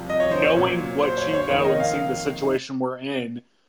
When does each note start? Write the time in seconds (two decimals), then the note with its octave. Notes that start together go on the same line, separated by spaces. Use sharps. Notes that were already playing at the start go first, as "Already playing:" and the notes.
Already playing: C2 C3 F3
0.10 D#5
0.20 C#5
0.31 C5
0.42 C#5
0.56 A#2 F#3 C#4
1.03 C5
1.17 C#5
1.29 C5
1.33 C#5
1.49 F2 D#3 A#3 D#4 C#5
1.64 D#5
1.80 F5
2.42 D#4